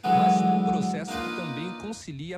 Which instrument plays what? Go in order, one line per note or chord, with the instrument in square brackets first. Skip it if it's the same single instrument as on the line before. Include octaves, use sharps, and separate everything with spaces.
[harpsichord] D3 E3 F#3 G#3 B3
A#3 D4 D#4 F4 A#4 B4